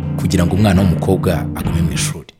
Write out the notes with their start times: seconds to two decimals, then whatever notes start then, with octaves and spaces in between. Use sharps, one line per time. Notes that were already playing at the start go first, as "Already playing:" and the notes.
Already playing: F2 D3 G#3 C4
0.30 D4
0.38 C4
0.48 A#3
0.56 G#3 C4
0.75 F2 D3 G3 A#3
1.60 G3
1.64 G2 D3 F3 G#3
1.95 D3